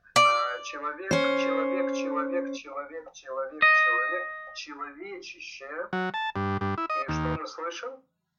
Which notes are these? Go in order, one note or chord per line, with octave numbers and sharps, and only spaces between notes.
D5
C#4 C5
D#5
F#3
A5
G2
G2
E4
D#5
D#2